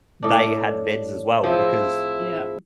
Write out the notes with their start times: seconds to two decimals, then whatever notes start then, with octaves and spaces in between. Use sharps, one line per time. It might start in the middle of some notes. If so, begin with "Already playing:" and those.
0.23 A2 D4 C#5 D5
1.44 F3 C4 E4 G#4